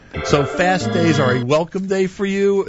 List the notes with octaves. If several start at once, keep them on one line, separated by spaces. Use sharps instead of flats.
G4 A4 C5 E5 F5
D4 D5
A2 G#3 A#3 F5 B5 G#6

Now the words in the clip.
So fast days are a welcome day for you.